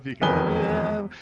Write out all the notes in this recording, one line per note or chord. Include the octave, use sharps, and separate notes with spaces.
E1 F2 D#3 B4 G#5 G7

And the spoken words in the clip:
fica. "Ah,